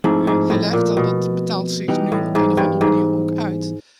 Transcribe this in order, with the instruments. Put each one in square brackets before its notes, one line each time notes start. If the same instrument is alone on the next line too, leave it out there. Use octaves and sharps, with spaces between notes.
[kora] G#2 [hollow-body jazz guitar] F3 A3 C4 E4 A4
[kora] G#2
A2
A#2
B2
[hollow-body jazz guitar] E3 G3 B3 D#4 G4
[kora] A2
G#2
G2
G#2